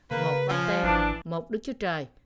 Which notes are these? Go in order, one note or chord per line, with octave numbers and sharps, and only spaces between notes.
C#3 A#3 B4
F3 C#4
G#1 E3 D4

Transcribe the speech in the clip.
một bắp tem, một Đức Chúa Trời